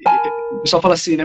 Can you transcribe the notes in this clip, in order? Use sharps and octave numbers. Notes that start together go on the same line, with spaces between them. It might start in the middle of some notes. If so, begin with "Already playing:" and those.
A#4 G#5 A5 B5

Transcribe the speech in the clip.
O pessoal fala assim, né?